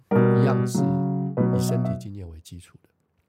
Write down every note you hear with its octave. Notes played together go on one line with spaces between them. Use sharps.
B2 G3 A#4
C#3 F#3
B2 F#3 B4
B4
E5
E5